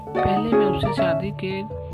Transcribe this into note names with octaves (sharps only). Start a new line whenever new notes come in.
F#4 D5 D#5 F#5
D#4
C#4 E4 F#4 G#4
A#4 D5 E5
C#4 E5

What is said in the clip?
पहले मैं उससे शादी के